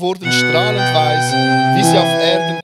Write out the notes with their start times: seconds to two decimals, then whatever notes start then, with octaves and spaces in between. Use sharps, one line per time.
0.24 B2 F#5
0.77 G5
1.29 C3 G5
1.82 E3 G#5